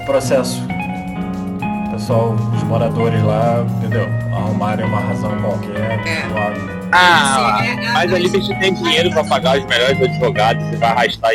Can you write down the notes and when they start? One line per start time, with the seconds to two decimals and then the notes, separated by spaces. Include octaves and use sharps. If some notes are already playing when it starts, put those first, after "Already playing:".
Already playing: F5
0.23 B2 F#3
0.70 F#2 F3 F#5
0.80 G#5
0.89 F#5
1.16 F#2 F3 G#3
1.62 A#2 F3 G#3 G#5
2.08 A#2 F3 G#3
2.54 F2 D#3 G#3
2.99 F2 D#3 G#3 F5
3.45 A#2 F#3
3.91 A#2 F#3 D#5
4.38 B2 F#3
4.83 B2 F#3 B4
5.30 G#2 F#3
5.75 G#2 F#3 D5
5.83 B4
5.90 A#4
5.98 B4
6.21 F#2 F3 G#3
6.37 D#5
6.52 D5
6.68 F#2 F3 B4
7.13 B2 G#3
7.59 B2 G#3 D5
7.68 B4
7.78 D5
8.05 B2 G#3
8.51 B2 G#3 F#5
8.87 F5
8.97 G#2 F3 F#5
9.43 G#2 F3 G#3
9.89 G#2 D#3 F5
10.35 G#2 D#3 G#3 D#5
10.81 F#2 F3 G#3 F5